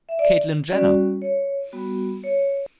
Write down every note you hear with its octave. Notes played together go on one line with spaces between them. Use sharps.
E5
D5
G3 C#4 F#4 D5
C#5
G3 B3 F#4
C#5